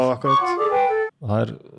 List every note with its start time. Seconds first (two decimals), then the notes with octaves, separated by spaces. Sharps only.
0.25 C#5 C#6 D6 F#6
0.40 F4 F#5
0.56 G#4 A4 D5 D6
0.69 B4 G5 G#5
0.89 A4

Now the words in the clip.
Akkurat. Og það er